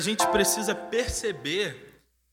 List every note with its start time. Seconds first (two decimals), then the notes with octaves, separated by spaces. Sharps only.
0.20 E4 F4 C5 G5 A5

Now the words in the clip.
gente precisa perceber